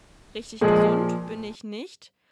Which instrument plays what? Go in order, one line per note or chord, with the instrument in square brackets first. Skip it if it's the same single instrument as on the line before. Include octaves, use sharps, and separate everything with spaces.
[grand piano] A#2 F3 G#3 G#4